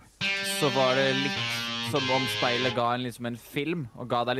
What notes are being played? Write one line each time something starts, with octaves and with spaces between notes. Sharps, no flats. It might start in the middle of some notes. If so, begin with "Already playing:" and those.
G3
A#2
G#4 C5